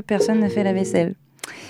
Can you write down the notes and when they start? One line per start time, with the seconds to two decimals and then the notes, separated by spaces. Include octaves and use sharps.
0.11 G#4
0.20 F3 A#4
0.45 A#2
0.57 F#4
0.70 G#3